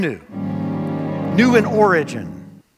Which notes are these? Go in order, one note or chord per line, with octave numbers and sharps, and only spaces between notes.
G#2 D#3 F3 G3 A#3 C#4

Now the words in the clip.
new, new in origin.